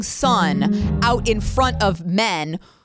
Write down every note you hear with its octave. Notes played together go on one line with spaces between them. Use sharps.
F#3
G#3
D2 G2 D#3 G3
E1
D#2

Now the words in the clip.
son out in front of men